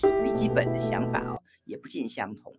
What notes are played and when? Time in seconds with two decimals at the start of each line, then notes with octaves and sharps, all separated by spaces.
0.03 E4 G4
0.19 A3
0.34 B2
0.51 B2
0.66 E4
0.82 A3
0.99 B2
1.14 B2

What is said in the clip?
笔记本的想法哦，也不尽相同。